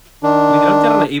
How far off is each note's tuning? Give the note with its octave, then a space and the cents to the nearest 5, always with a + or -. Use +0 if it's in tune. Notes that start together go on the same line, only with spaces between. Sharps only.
D#3 -15 D4 +0